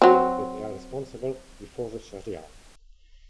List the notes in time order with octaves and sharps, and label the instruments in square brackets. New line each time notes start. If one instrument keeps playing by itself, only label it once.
[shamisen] F#3 C4